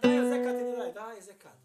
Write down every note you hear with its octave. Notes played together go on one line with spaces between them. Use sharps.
B3